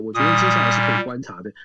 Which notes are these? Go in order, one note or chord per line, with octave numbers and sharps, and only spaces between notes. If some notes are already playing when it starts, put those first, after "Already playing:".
A#2 G3 D#6